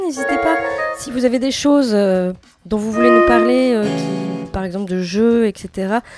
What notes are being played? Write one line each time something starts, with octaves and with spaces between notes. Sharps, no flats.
A2 A#4 C#5 G5 C#6
E4 A4 F5 F#5
C5 A#5 A6
D#5 D#6
F4 D#5
A2 C#3 E3 F#3 C#4 G4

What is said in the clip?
N'hésitez pas, si vous avez des choses euh, dont vous voulez nous parler, euh, qui, par exemple de jeux, etc.,